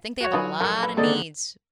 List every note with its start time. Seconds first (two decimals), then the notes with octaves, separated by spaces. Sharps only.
0.21 F#4 C#5
0.33 F#3 D#4 F4 B4 G#5
0.60 A#1 A4 A#4
0.83 B4
0.97 D3 D#3 G#3 A#3 C4 A4 D5 D#5